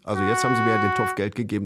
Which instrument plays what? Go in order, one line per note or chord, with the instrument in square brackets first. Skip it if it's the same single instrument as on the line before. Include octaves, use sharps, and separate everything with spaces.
[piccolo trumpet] F#4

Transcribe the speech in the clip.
Also jetzt haben sie mir den Topf Geld gegeben.